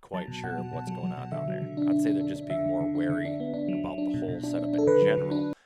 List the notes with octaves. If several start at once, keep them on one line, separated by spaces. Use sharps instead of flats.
F#3 A5
B2
B2 F#5
F#3
B2
F#3
F#3
B2
D3 E5
F#3
D3
D4
D4
D4
D4
D4
D3 E5
D3
D3
D4
D3
D4
B3
D4
F#3
F#3
D4
B2
B2
D4
D4
D4
A4
D3 B4
F#3
D3
D4